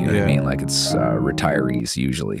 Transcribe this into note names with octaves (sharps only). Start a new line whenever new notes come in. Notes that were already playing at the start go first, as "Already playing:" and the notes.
Already playing: F2 C3 F#3
C#2 C#3 G#3 C#5
D#5
D#2 D#3 F#3 F5
D#3 G#3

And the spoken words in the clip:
You know what I mean? Like it's uh, retirees usually.